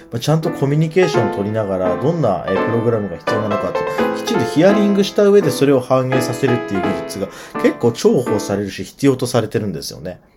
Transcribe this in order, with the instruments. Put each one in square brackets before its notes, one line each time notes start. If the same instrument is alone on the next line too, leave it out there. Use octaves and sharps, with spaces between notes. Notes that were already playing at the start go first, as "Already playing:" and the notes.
Already playing: [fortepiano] E3
E3 B3 D4
G#4
A2 F3 G#3 B3 F4 A4
D3 A3 C4
D5
B2 G#3 B3 D4 A4 C5
D3 G#3 C4 B4 D5
C5 E5
A4 C5
C5
A2 E3 A3 C4 G#4 B4
G#4
F4 A4
A2 G#3 C4 E4 G#4
C3 E3 B3 D4
B2 B3 D4 E4 G#4
E4 G#4
F4
C3 E3 A3 E4 G#4
D3 A3 D4
E3 A3 D4